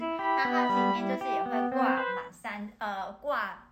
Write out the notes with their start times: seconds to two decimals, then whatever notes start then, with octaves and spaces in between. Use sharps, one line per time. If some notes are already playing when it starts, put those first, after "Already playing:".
Already playing: E4
0.19 G4 B5
0.45 B3
0.56 B5
0.69 G3
0.96 E4
1.21 G4
1.46 B3
1.72 C4 C5
1.97 B4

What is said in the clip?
嗯，那它里面就是也会挂满三呃挂。